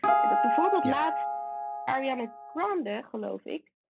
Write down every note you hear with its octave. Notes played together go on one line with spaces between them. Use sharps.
G#4 F5